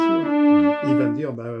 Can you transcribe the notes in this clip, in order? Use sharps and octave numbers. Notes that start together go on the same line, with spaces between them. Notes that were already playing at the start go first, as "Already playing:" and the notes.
Already playing: E4
D4